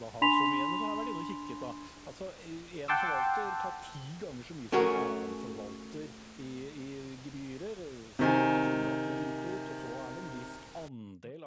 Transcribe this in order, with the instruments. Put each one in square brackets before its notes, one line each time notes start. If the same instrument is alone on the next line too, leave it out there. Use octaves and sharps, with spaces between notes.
[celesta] D4 G#5 B5 C6 B6 F7
[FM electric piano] F#5 G5 A5 C6 D6 E6
[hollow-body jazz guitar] A3 C#4 F#4 G#4 A#4
[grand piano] C3 D#3 G#5